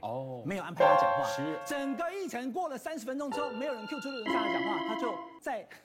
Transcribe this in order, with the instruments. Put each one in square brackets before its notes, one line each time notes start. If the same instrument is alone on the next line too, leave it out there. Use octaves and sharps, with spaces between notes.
[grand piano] C5 C#5 F5 G5 A5 C6
[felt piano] B4 A5 [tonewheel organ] F6
[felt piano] C#4 F4 [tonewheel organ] E4 B5 C6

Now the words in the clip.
哦，没有安排他讲话。是，整个议程过了三十分钟之后，没有人 Q 朱立伦上来讲话，他就在。